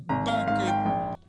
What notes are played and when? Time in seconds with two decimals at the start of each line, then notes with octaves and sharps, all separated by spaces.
0.09 G#1 A#5
0.28 F5
0.47 G#2 F5
0.67 G5
0.85 A#1 G5